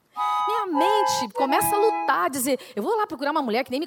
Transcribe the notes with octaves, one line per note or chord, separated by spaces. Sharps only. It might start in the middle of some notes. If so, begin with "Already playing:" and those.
F#5 G#5 B5 D#6
C5 G#5 A5 B5
B4 D5 A#5
E4 E5 G#5